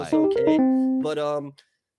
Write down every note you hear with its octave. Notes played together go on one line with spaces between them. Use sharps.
D#4
G4
A#4
D#4
C4